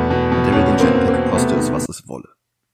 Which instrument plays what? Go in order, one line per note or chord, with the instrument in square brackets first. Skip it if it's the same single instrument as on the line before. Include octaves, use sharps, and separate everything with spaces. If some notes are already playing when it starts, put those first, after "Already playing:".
Already playing: [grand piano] E2 B2 A3 B3
B2
B2
E2 B3 C#4
E2
A#3 C4
E2
A#3 C4
B2
C3 A3 B3
D#3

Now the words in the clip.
Und er will den Jetpack koste es was es wolle.